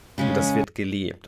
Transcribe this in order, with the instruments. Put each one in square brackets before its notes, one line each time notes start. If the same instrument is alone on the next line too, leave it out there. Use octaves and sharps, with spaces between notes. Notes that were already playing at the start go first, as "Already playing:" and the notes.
[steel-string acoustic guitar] C#3 G#3 C#4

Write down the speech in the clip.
Mhm. Und das wird gelebt.